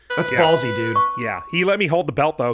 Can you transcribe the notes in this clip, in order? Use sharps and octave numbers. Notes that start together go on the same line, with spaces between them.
B4
C#6